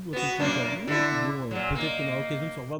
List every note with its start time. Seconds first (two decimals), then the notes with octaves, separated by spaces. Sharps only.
0.13 B3 F#4
0.40 F#2 A#3 D4
0.87 D3 E4
1.51 A#2 F#3
1.75 A#3 D#4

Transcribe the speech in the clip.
pour cette interview. Et puis bon, peut-être qu'on aura l'occasion de se revoir